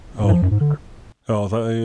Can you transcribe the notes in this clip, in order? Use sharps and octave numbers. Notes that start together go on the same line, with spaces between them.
G#2
F3
F#2
G#2
D3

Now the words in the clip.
Fjölda mörg. Já, það,